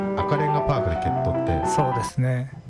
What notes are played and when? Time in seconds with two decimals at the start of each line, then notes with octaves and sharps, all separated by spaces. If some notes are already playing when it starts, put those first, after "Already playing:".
Already playing: G3
0.18 G4 B5
0.38 A5
0.48 G4
0.57 E5
0.76 F#3 E5
0.96 F#5
1.05 C3
1.15 E5
1.34 E4
1.48 G5
1.63 F#3 A5
1.78 G5
1.91 B5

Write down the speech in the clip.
赤レンガパークで決闘ってそうですね。